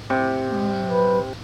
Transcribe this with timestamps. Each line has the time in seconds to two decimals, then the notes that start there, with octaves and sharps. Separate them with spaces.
0.10 C3
0.91 B4